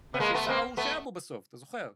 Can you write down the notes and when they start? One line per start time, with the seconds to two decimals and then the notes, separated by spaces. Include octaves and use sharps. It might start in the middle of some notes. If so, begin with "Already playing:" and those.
0.14 B3
0.20 G#3 A#3
0.34 A3 B3
0.48 A#3 C4
0.77 A3 B3